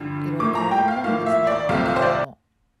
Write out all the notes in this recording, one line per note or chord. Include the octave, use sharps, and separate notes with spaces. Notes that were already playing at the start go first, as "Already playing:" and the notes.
Already playing: G2 D3 F3
A2 F3 A#3 D6
A#5
G5
F5
A2 F3 A#3 F5
E5
D5
C2 C3 F3 A3 F5
F5
C5
D5